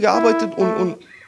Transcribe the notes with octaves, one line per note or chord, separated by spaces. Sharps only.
E4
A3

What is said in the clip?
gearbeitet und, und